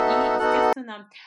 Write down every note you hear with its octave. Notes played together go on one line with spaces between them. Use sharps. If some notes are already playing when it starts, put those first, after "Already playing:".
Already playing: B3 D#4 F#4 A4 E5
B3 D#4 F#4 A4 F#5